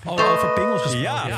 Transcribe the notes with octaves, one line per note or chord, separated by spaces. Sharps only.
A3 B4 C5 D#5 C6 C#6 F7